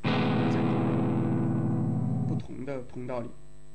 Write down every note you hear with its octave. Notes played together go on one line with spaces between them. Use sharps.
A2 C3 E3 G#3 B3